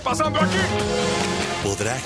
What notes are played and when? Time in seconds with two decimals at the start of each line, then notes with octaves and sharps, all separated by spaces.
0.09 G#2 E3
0.24 G#2
0.39 G#2 F#3
0.55 G#2
0.71 C#3 G#3
0.86 E3
1.01 F#2
1.17 F#2
1.32 F#4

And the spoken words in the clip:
pasando aquí? ¿Podrá